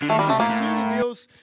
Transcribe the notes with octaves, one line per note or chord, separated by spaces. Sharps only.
D3
D#3 A3
D#3 G3
C3 A3
A2 A#3
A2